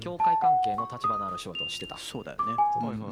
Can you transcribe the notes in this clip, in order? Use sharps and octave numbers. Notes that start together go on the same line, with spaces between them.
A5
F#5
C#6
D#6
F7
D6
G#5